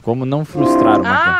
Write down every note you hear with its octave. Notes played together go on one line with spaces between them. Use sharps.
C4 D4 E4 F4 G4 C5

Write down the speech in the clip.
Como não frustrar uma criança?